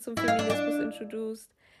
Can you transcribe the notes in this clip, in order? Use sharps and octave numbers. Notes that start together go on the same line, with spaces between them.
E4
F5
D4
D4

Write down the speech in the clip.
zum Feminismus introduced.